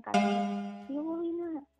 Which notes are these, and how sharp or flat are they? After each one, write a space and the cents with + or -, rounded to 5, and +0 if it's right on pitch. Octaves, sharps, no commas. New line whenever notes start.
G#3 -45 F5 +20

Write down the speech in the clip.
kaget. Ya Allah Lina.